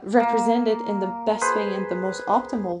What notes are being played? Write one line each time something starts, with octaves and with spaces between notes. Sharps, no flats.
A#3
G#4 B4 C5